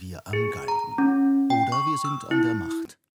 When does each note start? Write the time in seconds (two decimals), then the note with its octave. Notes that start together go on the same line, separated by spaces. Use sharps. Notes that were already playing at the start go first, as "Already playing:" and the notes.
0.33 G#4
0.68 A#5
0.98 C#4
1.50 G5
1.72 C#6
2.05 E6
2.31 E4